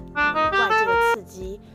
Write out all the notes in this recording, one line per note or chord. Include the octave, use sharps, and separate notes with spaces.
D4
D#4
G4
A4
A#4